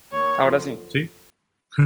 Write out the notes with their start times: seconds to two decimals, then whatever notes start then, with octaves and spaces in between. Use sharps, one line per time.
0.12 D#2 D#3 C#5
0.45 F#2 D3 F3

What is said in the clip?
Ahora sí. Sí.